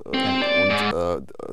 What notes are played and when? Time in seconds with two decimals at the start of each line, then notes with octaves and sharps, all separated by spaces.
0.14 C4
0.42 D5
0.70 G#2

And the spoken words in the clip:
Äh, Ja. Und äh,